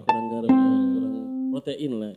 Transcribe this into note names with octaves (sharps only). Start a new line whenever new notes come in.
A5
C4